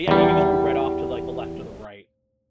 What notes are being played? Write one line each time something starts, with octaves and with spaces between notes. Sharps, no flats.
E2 G3